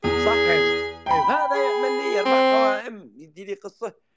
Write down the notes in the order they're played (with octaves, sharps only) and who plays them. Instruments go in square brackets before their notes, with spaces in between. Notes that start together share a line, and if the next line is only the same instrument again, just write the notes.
[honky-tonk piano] E2 [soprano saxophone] G#4
[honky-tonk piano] G5 B5
[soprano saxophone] G#4
C4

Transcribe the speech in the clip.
صح؟ أيوه أيوه. هذا يعمل لي أربع قوائم يدي لي قصة